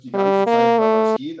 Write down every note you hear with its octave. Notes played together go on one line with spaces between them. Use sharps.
G3
A#3
A3